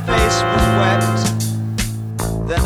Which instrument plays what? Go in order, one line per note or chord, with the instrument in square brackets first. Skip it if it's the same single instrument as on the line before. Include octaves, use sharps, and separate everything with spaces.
[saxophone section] G2 F#3 F4 C5